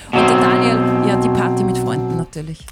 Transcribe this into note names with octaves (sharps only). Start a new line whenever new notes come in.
B2 F#3 C4